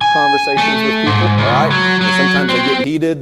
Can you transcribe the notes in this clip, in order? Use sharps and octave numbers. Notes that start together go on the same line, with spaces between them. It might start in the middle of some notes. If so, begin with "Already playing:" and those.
G#5
A3
G#2
C#2
F#3
F#3
C4